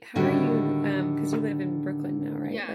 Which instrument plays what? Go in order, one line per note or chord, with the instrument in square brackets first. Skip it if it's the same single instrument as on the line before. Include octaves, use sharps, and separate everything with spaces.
[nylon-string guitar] A2 D3 D#3 G3 F#4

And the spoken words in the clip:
How are you? Um, because you live in Brooklyn now, right? Yeah.